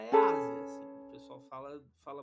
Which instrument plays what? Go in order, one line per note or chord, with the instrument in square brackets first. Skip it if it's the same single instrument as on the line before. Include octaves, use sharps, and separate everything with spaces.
[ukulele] C#4 G#4 A4 B4